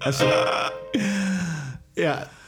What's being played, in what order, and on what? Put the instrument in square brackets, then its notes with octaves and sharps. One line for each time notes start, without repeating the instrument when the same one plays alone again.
[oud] D#4 C5